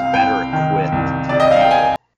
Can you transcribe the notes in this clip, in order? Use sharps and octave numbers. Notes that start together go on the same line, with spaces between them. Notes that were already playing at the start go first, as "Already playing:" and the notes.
Already playing: C2 C3 F5
C2 G5
D#3
C2
C3 D5
D#5
F5
G5
G#5